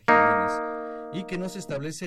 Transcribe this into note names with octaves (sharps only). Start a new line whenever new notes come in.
A#3 D#4